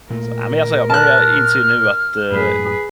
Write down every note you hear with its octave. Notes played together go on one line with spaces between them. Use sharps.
A#2 A3 A#4
A5 F6 F#6
F#2 A2 G#4 B4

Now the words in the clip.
Så, nej, men jag sa ja, men jag inser nu att eh,